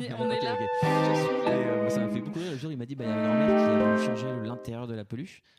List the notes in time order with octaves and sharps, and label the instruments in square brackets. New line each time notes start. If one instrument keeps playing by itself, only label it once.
[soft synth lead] B4 [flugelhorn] A5
[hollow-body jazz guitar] D#3 [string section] C4 D#4 G4
[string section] G#3 [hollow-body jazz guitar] D#4 E4 A5 [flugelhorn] D#5
[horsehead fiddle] A3 [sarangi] D#4
[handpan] G4
C5